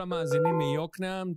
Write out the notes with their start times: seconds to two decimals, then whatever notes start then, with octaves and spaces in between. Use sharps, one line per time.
0.11 B4
0.31 B4
0.45 A5
0.52 F#4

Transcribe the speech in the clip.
המאזינים מיוקנעם,